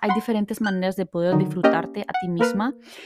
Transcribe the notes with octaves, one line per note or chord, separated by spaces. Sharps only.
F#5 B5 C6
F#6 G6
D3 D#3 F#3 D#4
A#3 C#4 G4 D#5 F6 G6
F#5
A#3 A#4 B4 F6